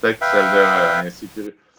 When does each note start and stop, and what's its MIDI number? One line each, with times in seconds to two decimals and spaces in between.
0.21 1.00 71
0.21 1.00 76
0.21 1.00 77
0.21 1.00 79